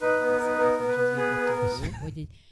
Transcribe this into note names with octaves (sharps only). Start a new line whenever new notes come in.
D#4 B4
B3
B4
D#4 A#4
B4
B3 A#4
B3
B4
B3
G#4 B4
B3
A#4
B3